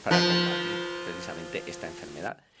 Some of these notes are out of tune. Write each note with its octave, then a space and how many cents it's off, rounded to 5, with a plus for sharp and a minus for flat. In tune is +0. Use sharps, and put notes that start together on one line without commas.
F3 +0 B4 -30